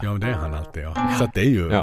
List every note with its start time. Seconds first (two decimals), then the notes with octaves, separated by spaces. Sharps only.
0.23 D#3
0.96 A#2 B3 C4 D4 D5 G#5 A5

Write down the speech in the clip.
ja, det är han alltid. Ja. Så det är ju Ja.